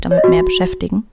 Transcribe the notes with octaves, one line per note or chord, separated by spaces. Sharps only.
C#5
D#5
F#4